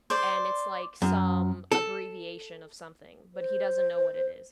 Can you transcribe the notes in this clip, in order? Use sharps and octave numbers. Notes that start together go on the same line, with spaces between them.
C5 D5
F#2
A4
C5